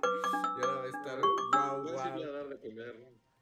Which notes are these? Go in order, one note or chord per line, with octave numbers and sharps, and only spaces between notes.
B4 D6
D6
D4
E6
B4 D6
D4
G4 C#6
D6
D4 E6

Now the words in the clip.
y ahora va a estar guau, guau. de comer